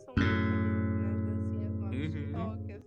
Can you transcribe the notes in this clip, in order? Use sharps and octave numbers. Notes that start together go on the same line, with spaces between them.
F#2 A2